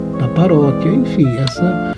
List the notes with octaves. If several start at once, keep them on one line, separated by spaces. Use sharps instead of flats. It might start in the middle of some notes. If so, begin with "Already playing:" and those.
Already playing: E3 G#3 C4
C#5
D5
E5
F3 A3 D4 F5